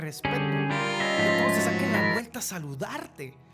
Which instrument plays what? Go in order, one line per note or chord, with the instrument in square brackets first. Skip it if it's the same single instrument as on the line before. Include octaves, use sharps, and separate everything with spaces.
[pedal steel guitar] D3 G3 G#4 [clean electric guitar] C#4
[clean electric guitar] G3 [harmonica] F4 [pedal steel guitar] A#4
[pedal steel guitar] C#4 D#5 E5
[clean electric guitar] G#2 F3 A3 [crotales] B6
[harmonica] F#3 [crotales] A6
[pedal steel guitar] G#3 E4 A#4 [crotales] A#6